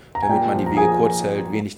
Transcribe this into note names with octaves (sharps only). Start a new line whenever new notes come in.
A#5
G#5
A#2 G4 G5
F3
A#5
F3 G#4 G#5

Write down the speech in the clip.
damit man die Wege kurz hält, wenig